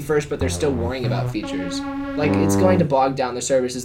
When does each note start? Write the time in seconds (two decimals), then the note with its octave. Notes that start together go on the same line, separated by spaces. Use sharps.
0.41 F2
1.03 B2
1.43 C#4
2.20 G2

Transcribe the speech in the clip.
first but they're still worrying about features, like it's going to bog down their services.